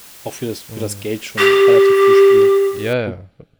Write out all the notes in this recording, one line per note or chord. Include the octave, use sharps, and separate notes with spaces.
G4